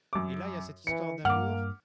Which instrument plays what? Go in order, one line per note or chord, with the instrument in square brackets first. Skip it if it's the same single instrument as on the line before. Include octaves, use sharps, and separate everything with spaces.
[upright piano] F#2 D6
[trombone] E3 [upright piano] C#7
[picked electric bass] G2 [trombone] A#3 [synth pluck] F#5 [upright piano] D6 F6